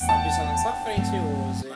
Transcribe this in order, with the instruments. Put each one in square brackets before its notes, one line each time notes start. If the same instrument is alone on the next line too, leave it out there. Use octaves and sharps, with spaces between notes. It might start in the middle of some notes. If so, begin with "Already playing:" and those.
Already playing: [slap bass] E2 B2 A3 [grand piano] F#5 G5
[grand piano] A5
[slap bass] G2 F#3 A3 C4